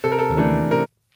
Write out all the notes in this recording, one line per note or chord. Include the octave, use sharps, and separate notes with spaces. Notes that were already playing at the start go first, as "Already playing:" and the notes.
C3 A4
A#4
A4
E3 A3 D4 A4
C3 A#4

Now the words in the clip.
Ähm,